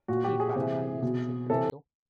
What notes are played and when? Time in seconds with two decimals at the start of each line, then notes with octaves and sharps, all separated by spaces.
0.08 A#2 F#4
0.24 G4
0.40 G#4
0.56 C3 E3
1.02 B2
1.50 C3 E3 A4